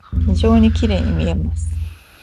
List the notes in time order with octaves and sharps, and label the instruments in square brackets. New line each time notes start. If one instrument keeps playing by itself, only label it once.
[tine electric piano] B1 E2